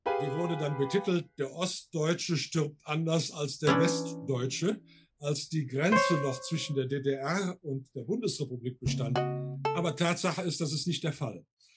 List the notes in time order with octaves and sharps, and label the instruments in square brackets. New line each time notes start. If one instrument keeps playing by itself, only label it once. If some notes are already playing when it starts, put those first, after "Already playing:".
[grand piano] G4 G#4 B4 F5 G#5
[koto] E3 C#4 D4
[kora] C5 C#5
[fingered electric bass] C#3 A#3 C4
[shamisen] F#4 D#5
A4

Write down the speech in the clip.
die wurde dann betitelt, der Ostdeutsche stirbt anders als der Westdeutsche, als die Grenze noch zwischen der DDR und der Bundesrepublik bestand. Aber Tatsache ist, das ist nicht der Fall.